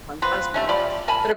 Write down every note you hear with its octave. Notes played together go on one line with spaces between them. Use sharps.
B3 C4 F4 B4
G3 A3 C#4
F4 G4 D5 B5
A#4 G#5 A5 B5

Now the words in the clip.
fantasma, ¿no? Pero